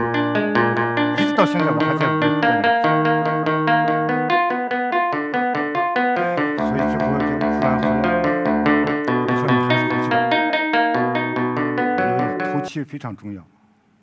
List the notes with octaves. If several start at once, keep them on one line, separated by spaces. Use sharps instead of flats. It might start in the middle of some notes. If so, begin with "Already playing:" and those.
Already playing: A#2
D4
G#3
A#2
A#2
D4
D4
D4
D#3
D#3
D#3
D4
A#3
A#3
D#3
A#3
D#3
D#3
A#3
D#3
B3
F4
B3
B3
F4
D3
B3
D3
F4
B3
F3
D3
D2
D2
D2
D3
D2
D2
D2
F3
D3
D2
D3
D3
B2
B2
B2
D#4
B2
A#3
D#4
D#4
A#3
B2
D#4
B2
D3
B3
F#3
D3
F#3